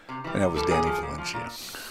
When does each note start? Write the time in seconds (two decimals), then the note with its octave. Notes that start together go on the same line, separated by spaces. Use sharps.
0.09 C3
0.24 E3 G3
0.40 C3
0.56 E3 G3 A4
0.71 A#2 G#4
0.86 F3
1.03 A#2
1.18 F3
1.34 A#2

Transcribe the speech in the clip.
And that was Danny Valencia.